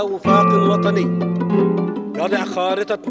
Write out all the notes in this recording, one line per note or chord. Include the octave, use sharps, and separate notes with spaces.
A2 F3 D6
G3 G#3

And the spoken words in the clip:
وفاق وطني يضع خارطة